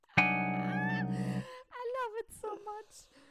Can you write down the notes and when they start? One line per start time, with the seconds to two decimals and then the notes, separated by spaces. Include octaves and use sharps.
0.17 C2 F#3 D4 D#4 F#5 G#5